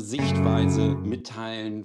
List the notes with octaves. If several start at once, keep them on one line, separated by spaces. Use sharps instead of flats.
F#2 C#3 A3